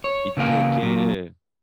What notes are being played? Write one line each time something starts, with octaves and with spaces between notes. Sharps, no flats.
C#5
C#3 E3 A#3 F5
A#2 F#3